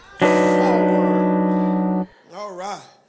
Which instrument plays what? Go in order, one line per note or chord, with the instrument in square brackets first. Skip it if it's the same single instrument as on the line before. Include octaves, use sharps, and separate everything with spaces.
[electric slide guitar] F#3 D4 D#4 B4